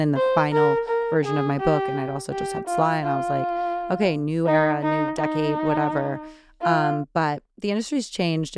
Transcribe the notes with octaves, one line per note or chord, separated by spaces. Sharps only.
C5
A#4
A#4
G#4
G4
G4
F4
F4
D#4
D#4
D#4
F4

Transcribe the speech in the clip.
in the final version of my book and I'd also just had Sly and I was like, okay, new era, new decade, whatever. Um, but the industry's changed.